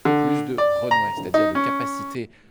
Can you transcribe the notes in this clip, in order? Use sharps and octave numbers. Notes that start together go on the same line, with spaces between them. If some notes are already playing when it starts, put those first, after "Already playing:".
D3
D5
A#5
D#4
C#4